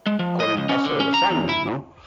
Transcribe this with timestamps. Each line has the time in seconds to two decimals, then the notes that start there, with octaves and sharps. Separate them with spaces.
0.06 G#3
0.19 F3
0.40 D#5
0.57 C#2
0.69 C#4
0.85 D3
1.00 C#4
1.14 A#5
1.30 E2
1.49 E4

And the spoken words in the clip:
con el paso de los años, ¿no?